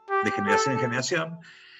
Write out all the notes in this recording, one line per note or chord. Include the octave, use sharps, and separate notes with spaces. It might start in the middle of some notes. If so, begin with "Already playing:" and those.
G4
A4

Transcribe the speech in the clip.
de generación en generación,